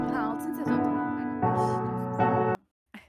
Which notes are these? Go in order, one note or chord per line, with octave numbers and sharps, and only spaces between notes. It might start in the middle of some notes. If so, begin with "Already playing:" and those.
Already playing: D3 B3 E4
D3 B3 E4
B2 F#3 A3 F#4 A4
B2 F#3 A3 F#4 A4